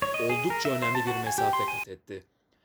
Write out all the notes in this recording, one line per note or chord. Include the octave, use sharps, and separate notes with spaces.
C#5
D#5
G#4
A#4
E5
C5
A5
F#4
G#5
G4
C6
G#5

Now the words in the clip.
oldukça önemli bir mesafe kat etti.